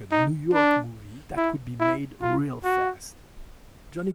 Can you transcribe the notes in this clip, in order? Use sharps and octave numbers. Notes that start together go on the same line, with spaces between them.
D#4
D4
E4
E4
F4
F#4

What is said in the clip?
a New York movie that could be made real fast. Johnny